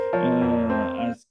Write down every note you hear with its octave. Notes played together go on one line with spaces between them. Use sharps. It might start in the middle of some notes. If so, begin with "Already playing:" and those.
Already playing: A#4 C5
F3 C#5
F2
C4
F5